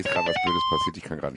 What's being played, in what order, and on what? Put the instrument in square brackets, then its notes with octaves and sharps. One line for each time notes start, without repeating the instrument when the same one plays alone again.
[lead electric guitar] C#5
A5
D5
F#5
C6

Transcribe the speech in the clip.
ist gerade was Blödes passiert. Ich kann gerade